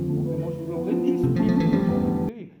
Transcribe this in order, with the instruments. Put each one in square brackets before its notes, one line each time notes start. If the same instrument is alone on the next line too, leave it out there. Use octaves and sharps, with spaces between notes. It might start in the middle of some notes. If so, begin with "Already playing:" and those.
Already playing: [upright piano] F2 F3 [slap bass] D3
[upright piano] A3
B4
B4
E4
B3
F3
F3
[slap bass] C3 [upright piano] A3
[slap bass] F3 [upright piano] A3
[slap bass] F3
[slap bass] E3 [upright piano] A3
[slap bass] F3 [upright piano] G3
[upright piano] E2
D3